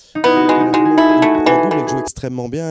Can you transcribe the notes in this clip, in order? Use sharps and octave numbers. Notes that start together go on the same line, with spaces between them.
D#4
B3 E4
F#4
G#3 F#4
D#4
G#3 F#4
G#4
E4 A4
G#4
A3 F#4
F#4
E3 A4
G#4
E3 A4
G#4